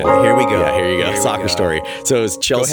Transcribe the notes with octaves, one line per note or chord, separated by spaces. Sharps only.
C#4 A#4 C5 D#6